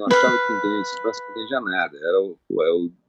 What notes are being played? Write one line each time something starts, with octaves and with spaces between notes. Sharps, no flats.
B4 F5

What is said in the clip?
Eu achava que entendia de segurança, não entendia nada. Era o, é o